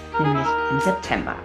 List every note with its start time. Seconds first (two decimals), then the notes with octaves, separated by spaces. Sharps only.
0.14 A#4
0.24 G#4
0.34 E4
0.44 A#4